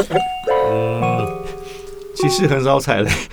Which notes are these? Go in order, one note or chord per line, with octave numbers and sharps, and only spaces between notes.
F#5 F7
A4 C5 D5 F5 F#5 B5
D#3 F3 F#5 C#6 D#7
G4 G#4
F#4 G5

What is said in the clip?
嗯，其实很少踩雷，